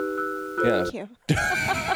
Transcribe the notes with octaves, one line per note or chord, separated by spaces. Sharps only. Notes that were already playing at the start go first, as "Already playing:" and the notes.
Already playing: D#4 G4 B4 E6 F#6
E6 F#6
F4 A4 C5 E6 F#6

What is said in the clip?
Yeah, thank you